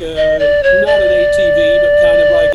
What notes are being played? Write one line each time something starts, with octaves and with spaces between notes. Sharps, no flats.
D#5
D5
C#5
D5